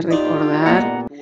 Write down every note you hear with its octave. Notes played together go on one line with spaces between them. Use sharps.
D#4 F4 G4 D5 D#5
A#2 B3 F#5 A#5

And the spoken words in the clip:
recordar